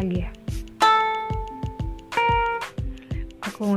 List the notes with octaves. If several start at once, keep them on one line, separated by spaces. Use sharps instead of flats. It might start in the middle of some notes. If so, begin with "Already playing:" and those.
A4
A#4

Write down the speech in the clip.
lagi ya aku